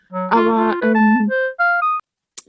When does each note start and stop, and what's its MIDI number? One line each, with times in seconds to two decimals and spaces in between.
0.13 0.27 54
0.34 0.49 65
0.55 0.77 65
0.81 0.94 71
0.95 1.19 81
1.30 1.48 72
1.60 1.81 77
1.82 1.97 87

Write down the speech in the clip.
Aber ähm,